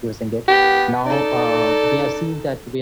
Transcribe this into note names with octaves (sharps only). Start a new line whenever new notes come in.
B3 G4
D#4 A4 D5